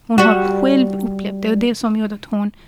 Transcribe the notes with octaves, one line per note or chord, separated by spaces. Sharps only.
G3 F#4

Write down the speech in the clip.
hon har själv upplevt det. Och det som gjorde att hon